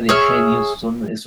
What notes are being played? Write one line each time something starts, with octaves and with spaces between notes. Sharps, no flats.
G#4 C#5 E5 F6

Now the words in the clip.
de genios son, es